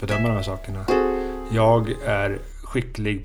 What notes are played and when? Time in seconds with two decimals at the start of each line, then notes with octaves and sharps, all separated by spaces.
0.09 E5 G#5
0.88 C4 F#4 G#4 A4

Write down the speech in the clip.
bedöma de här sakerna. Jag är skicklig